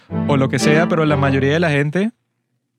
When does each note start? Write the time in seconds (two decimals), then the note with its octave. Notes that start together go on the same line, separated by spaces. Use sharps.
0.10 G2 E3 A3
0.59 F#3 A3 E4 G4 D5
1.08 F#2 C#3 G3 C#4